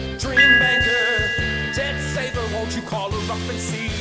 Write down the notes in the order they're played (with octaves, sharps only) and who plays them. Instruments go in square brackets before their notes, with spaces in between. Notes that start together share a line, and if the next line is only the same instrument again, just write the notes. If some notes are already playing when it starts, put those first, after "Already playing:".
[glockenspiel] G#6 B6 F7